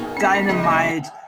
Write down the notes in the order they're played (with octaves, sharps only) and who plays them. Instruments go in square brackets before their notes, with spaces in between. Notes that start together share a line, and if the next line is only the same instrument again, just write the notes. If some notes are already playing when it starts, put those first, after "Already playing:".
Already playing: [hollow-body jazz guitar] B2 A#3 D#4 G#4
[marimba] C#4
B3
C#4
[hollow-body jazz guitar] F#2 C#3 G#3 [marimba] C#4
[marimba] A#3